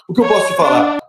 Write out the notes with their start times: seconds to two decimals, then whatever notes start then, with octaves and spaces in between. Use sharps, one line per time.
0.22 C#5
0.60 D4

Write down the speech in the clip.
O que eu posso te falar?